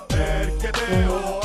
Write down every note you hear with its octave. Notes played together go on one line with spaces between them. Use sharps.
D#3
F#3